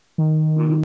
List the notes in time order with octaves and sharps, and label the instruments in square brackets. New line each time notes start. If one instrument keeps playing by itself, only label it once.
[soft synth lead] D#3